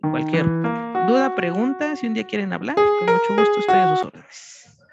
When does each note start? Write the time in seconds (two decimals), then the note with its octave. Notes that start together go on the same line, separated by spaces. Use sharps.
0.03 D#3
0.33 E3
0.64 A#3
0.95 F#4
2.77 G#4
3.08 A#4
3.38 G#4
3.68 F#4